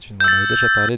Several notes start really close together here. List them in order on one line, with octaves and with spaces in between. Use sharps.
G6 E6 A6